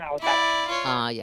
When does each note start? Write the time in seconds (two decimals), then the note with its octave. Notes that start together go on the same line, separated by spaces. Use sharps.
0.20 E4 D5
0.68 F4 C#5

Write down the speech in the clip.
agotadas. Ay,